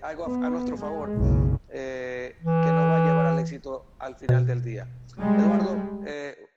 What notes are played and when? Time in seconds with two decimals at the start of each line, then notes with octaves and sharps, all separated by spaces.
0.21 B3
0.76 G#3
1.16 F#1 B1 C#3
2.42 E3
4.29 B2
5.19 G3 G#3